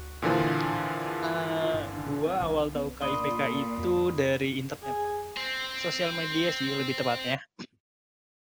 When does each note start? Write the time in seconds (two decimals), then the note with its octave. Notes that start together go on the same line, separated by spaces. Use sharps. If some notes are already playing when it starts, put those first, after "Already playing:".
0.22 A#2 D3 E3 F3
3.01 A#2 D4 B5 C6 D#6 D#7 G7
4.82 G#4
5.37 C4 C5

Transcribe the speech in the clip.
Uh, gua awal tahu KIPK itu dari internet. Sosial media sih lebih tepatnya.